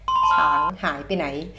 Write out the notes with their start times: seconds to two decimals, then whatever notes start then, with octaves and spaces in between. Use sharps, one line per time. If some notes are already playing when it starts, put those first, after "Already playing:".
0.08 C6
0.16 B5
0.23 A5
0.31 F6